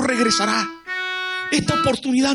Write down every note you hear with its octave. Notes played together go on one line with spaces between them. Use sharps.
E4
F#4
E4